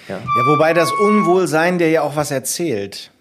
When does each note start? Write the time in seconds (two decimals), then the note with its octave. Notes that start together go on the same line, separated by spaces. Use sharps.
0.27 D6
0.71 C#6